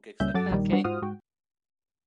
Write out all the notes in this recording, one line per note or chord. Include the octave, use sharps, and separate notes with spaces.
C#2 A#2 G3 C#4 E5 G6
F#2 F#3 A4 F#5 D6 A6
A#1 D#3 G3
F#3 G3 B3 D4 F#4
G#2 F4 F#4 C5 D#6 F6
G#2 F#4 G5